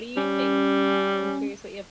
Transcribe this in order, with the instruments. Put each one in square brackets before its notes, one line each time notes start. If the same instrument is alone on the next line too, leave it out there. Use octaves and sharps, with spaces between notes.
[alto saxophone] G3 [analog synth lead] C#4